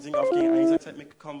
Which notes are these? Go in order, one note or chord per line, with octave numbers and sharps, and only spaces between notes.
D5
C5
F4
E4